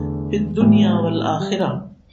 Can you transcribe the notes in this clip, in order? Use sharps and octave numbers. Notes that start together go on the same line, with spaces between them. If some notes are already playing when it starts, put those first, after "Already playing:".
Already playing: E2 D3 A3
A2 E3 G3 B3
G3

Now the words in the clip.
في الدنيا والآخرة.